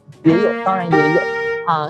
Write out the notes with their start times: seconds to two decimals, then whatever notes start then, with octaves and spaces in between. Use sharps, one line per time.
0.23 A#3
0.92 G4 A#4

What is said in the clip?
也有，当然也有啊。